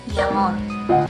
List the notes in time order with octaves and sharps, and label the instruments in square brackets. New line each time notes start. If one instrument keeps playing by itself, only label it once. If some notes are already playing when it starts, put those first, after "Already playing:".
[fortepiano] A#4 D5 G5
G#2
[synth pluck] D#6
[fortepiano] D2 [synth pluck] F4 D#5 F#5